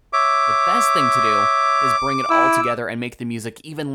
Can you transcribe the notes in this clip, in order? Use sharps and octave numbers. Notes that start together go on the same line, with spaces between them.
C#5 E5 D6
E4 D6 E6